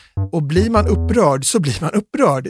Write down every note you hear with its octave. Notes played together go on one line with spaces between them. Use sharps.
G2
F2
E2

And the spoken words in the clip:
Och blir man upprörd så blir man upprörd.